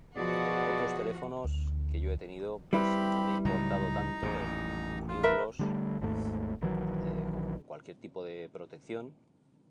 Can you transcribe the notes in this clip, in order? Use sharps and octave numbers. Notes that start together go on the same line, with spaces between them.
B2 F3 F#4 G#4 D5
D2
G3 C4 E4 G4 B4 B5
C#2 A2 F#3 D#4 A#5
A1 F2 A#2
F4
A#4 B4 E5
D3 G3 A3
G#1 D#2 G#2 A3
A#1 D#3 E3 F#3